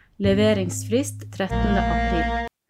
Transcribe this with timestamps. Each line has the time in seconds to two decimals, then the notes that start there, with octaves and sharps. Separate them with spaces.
0.24 G#2 C4
1.51 A#1 F#3 A3 A#3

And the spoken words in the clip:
Leveringsfrist 13. april.